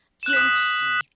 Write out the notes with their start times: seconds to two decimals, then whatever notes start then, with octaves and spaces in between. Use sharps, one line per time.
0.23 E7
0.26 F#6
0.30 F#7
0.33 B6
0.36 D#6